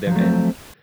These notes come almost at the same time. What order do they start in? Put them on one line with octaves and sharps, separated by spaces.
F3 F#3 A3 C4